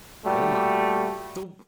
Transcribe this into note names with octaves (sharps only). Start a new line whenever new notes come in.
A#2 G3 A3 F#4